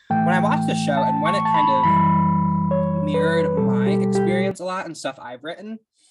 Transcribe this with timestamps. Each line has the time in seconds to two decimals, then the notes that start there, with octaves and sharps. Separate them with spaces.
0.10 A2 E3 A3 G5
0.97 A5
1.26 C#6
1.45 A5
1.54 B5
1.83 F#2 E3 G3 B5
2.71 C#5
3.14 B4
3.57 B2 G3 A4
3.87 G4
4.15 G4